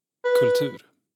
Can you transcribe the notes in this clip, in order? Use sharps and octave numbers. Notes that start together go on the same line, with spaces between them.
B4